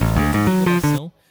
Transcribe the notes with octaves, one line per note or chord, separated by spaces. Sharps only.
A1
D2
G#2
F#3
F3
D3